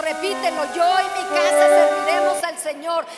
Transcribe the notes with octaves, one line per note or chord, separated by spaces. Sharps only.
D#4 F#5
C4
C4
G#4
G4 F#5
G4
D4 F#5
E5
D4
F#5
G4 F#5
G4
D4